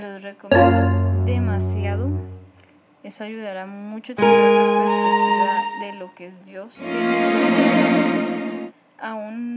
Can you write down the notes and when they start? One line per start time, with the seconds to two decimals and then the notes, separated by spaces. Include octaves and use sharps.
0.52 F#2 A#3 C#4 F4 A5
4.18 G#3 A#4 G#5
4.87 A#5
6.78 F3 A3 A#3 C#4 D#4 F4